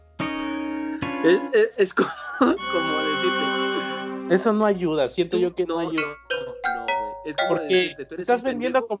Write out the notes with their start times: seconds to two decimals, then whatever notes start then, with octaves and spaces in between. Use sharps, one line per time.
0.20 C#4 D#4 A#4 C#5 D#5
1.02 C#4 D4 F4 B4 C#5
2.59 G3 C4 C#6 F#6
5.98 C#6 F6 B6 C#7 D#7 E7
6.30 B4 C5 G6 D#7 F7
6.64 F#5 G5 F6 G6
6.88 C#5 A#5 B6
7.38 C#5 D#5 F5 G5 F6 B6
7.73 G#6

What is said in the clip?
Es, es, es como, como decirte. Eso no ayuda, siento tú- yo que no, no, ayuda. no, no, güey. Es como Porque decirte, tú eres estás vendiendo pendejo.